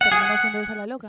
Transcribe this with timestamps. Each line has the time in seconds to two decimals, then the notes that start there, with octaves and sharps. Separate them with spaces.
0.01 F#5
0.12 G#4
0.22 F#5